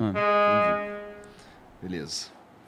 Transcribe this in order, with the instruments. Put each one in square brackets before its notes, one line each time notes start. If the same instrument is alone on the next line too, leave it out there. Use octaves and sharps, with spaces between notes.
[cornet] G#3